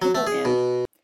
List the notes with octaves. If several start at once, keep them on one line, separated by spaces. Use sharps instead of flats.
F#3
A3
G#4
B2